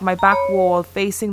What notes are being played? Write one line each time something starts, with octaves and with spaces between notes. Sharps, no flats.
A#5
B5
C#5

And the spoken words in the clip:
my back wall facing